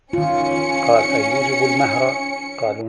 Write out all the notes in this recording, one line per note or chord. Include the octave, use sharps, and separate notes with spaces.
D#3 C#4 F4 C#7